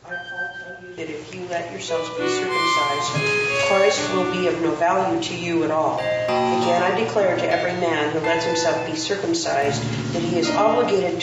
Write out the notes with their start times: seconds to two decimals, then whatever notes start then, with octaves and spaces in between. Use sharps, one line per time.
0.10 G6
1.88 B4 D5
2.18 D4 F#4
2.49 C6 D6
3.14 G#4 G#5
3.49 C#5
3.96 D4
5.98 C5 D#5 G#6 C7
6.28 A#3 F#4 G5 A5 B5 D#6
6.62 D5 A5 A#5 D6
7.17 B3 E4
7.51 D#5 F5 F#5
8.24 B4 A5 C7
9.62 D2 A#2 C#3
10.43 D4 A#4 D#5 F5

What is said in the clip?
I, Paul, tell you that if you let yourselves be circumcised, Christ will be of no value to you at all. Again, I declare to every man who lets himself be circumcised that he is obligated